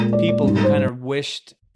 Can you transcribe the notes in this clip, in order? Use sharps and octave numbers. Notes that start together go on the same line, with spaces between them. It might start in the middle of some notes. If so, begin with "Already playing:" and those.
Already playing: A#2 G#3
D5
D5
G#2 G3
C5